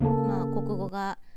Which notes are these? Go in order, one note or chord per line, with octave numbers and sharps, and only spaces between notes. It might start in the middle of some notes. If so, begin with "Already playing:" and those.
C#3 A#3 C#4 A4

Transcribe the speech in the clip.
まあ、国語が